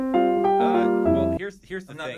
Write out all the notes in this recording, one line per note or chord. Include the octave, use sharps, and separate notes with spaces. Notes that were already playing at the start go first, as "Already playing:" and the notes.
Already playing: C4
G3 F4 F5
G3
G4 G5
A#3
F4 F5
G3
F2 E4 E5